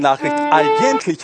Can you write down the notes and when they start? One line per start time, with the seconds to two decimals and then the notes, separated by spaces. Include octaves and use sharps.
0.20 D4
0.56 A4